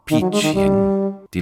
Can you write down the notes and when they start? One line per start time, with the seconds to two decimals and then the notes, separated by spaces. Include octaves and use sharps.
0.09 D#3
0.21 F#3
0.32 G#3
0.43 D#3
0.54 G3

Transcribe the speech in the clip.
Pietschchen, die